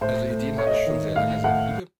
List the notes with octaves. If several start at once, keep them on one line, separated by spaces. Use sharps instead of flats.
A2 C5
A3
A3 C#5
D#5
C#5
D#3
A2 F5
A2 F#5